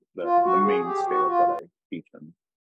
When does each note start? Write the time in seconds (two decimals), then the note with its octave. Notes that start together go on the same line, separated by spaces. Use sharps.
0.22 F4
0.43 F#4
0.64 G#4
0.85 G4
1.06 F#4
1.27 F4